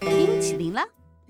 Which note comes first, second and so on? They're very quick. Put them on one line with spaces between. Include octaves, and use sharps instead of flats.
G3 E3 G4